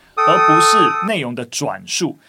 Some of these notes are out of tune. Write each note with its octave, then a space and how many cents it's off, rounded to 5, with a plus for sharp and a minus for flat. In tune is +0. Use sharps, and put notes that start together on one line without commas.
A4 +0 G5 -30 D#6 +0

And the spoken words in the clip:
而不是内容的转述。